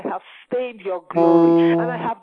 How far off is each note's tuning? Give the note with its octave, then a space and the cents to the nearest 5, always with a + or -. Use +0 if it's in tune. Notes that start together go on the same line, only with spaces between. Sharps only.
E3 +30